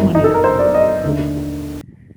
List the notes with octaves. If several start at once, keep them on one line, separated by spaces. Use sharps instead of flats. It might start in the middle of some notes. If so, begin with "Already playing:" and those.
Already playing: G1 F#2 D#3
D#4
A4
A#4
C5
D5
D#5
D#2 D3 A3